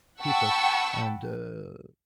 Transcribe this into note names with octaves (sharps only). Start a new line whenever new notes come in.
F#5 G5 A5 B5 C#6 E6